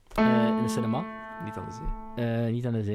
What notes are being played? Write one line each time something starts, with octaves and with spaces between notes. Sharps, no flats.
A3